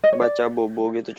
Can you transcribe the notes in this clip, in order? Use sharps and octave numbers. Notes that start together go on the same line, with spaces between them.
D#5
C#5
D5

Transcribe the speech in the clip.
baca bobo gitu.